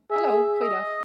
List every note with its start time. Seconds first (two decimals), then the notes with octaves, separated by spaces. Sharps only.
0.10 G#4 E5
0.62 D#5